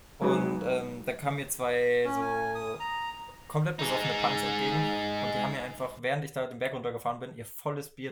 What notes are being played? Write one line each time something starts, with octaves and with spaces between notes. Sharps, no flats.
F#3 G#3 D#4 G#4 B4
C#4
G#5
D#6
A#5
G#3 D#4